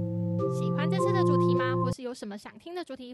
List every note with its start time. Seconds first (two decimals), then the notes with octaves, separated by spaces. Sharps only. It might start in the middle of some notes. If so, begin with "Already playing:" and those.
Already playing: A2 F3
0.40 C3 F3 G4
0.99 A#2 F3 F4
1.58 A#2 F3